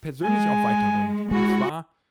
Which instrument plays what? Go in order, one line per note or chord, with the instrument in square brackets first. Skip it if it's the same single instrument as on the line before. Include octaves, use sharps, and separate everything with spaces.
[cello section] G#3 [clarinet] G#5
[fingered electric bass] G#3 [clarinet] E4 [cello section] F#4